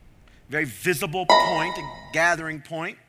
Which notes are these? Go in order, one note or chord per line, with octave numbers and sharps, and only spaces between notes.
A#5 B5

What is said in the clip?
very visible point, a gathering point.